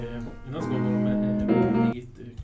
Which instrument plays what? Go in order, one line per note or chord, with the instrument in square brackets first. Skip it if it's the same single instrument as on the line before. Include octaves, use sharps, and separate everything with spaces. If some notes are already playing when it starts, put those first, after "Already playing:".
Already playing: [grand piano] A#3
B2 G#3 D#4
[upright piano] F#3 A#3
A#3